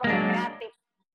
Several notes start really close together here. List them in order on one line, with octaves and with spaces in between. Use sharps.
A#3 G#3 D4 F#3